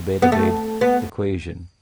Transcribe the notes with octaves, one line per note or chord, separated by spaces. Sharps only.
B3
A3
B3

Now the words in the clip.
Beta Bhed equation.